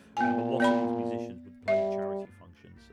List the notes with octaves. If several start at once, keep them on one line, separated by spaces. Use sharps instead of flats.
A#2 B3 G#5
B3 D5 B5
G3 E5